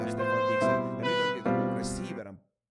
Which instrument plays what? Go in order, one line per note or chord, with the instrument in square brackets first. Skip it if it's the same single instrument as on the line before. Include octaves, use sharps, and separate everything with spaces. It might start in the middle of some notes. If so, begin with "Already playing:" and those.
Already playing: [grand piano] A2 F3 B3 F4
[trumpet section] C5
[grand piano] B2 G3 C4 E4
[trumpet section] B4
[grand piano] B2 G3 C4 F4